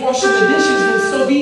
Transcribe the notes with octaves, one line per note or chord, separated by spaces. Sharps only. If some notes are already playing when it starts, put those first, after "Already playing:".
G4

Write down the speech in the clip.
washing the dishes, then so be